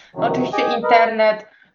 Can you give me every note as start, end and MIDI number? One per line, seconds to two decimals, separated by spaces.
0.15 0.49 42
0.15 0.49 48
0.15 0.49 51
0.15 0.49 53
0.15 0.49 54
0.53 0.75 67
0.53 0.75 68
0.53 0.75 75
0.53 0.75 79
0.53 0.75 80
0.84 1.06 70
0.84 1.06 71
0.84 1.06 75